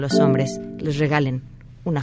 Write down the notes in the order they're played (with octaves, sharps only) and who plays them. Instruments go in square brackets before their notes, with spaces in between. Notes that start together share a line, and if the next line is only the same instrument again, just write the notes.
[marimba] F#3 A#3 D4 G4 A4 E5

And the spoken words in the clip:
los hombres les regalen una